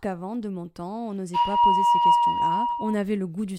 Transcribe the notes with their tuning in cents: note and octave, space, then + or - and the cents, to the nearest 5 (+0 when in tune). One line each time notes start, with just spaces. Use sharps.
A#5 +40